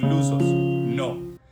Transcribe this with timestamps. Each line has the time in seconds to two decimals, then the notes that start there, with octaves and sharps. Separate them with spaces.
0.03 C#3
0.40 F3